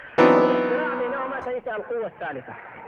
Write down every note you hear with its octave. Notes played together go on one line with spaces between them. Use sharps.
E3 F#3 B3 C4 D4 D#4